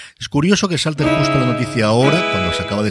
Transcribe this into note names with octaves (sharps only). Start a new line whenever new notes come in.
C#3 D#4 E4
G#3 E4 B4